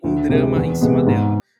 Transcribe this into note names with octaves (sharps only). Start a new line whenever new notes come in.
D2
C3 G#3
E2
C3 G#3 B3
G#2